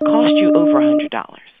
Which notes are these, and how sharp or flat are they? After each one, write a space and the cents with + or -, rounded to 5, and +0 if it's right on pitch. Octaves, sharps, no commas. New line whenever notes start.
D4 +20 D#5 -35